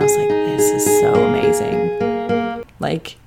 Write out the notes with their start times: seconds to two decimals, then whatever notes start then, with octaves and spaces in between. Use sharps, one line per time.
0.01 G#4
0.30 D#4
0.58 G#4
0.86 G#4
1.15 A#3
1.43 G#4
1.72 G#4
2.00 A#3
2.29 A#3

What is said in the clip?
I was like, this is so amazing. Like